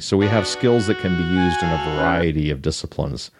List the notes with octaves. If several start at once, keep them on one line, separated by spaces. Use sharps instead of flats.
B3 D4 F#4
F#4
G#5
F#4 A4 F5
C#4 B4